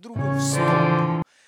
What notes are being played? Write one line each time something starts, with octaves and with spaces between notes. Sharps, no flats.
A2 C#3 C#4 C#5
D3 E3 F3 C5 D5